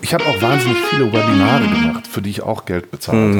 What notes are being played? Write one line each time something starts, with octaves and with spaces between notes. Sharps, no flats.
A#4
F4
F#4
F4
G#4
D#4
C#4
A#3
G#3
A#3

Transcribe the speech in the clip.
Ich habe auch wahnsinnig viele Webinare gemacht, für die ich auch Geld bezahlt mhm.